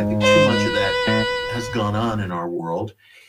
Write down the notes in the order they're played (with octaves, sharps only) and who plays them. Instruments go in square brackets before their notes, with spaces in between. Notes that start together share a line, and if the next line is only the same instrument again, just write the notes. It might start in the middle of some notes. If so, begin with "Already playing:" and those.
Already playing: [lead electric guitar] G#2
[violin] C5
B4
[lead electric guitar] A2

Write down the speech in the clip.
I think too much of that has gone on in our world.